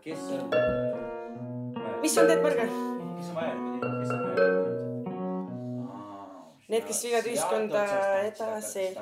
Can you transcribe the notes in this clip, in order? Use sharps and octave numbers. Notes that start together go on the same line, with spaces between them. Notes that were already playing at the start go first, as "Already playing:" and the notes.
F#3 C#4
B2 B4 D#5
A#3 F4
B2
A#3 F4
F3 A#4 C#5
B3 F#4
F3
B3 F#4
B2 B4
B4
F#3 C#4
A#4 C#5
B2
F#3 C#4
B2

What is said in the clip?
kes on äh, vajalikud? mis on Teet Märger? kes on vajalikud inimesed? kes on vajalikud inimesed? Need, kes viivad ühiskonda edasi.